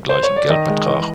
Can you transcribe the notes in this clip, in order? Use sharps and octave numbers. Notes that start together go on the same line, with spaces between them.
C5
C#5
D5
D#3 D#5
G#3
E3